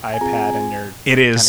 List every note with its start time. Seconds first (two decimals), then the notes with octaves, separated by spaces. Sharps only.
0.14 G#5
0.21 C4 F4 G#4 A#5
0.42 G#5